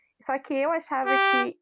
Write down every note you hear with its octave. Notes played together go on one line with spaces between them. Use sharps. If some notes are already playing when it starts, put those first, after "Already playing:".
G4